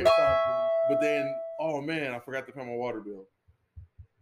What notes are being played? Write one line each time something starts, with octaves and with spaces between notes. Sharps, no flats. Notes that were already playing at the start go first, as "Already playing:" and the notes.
E5 G#5 A5 C#6